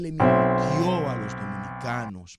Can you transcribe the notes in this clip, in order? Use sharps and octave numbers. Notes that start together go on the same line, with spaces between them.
B1 C4 E5